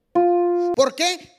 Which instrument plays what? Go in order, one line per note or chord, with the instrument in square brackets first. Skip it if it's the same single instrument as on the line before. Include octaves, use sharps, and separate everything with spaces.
[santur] F4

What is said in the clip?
¿Por qué?